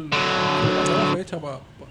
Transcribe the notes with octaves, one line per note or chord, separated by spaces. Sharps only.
D3 F#3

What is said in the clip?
Se me pasó la fecha para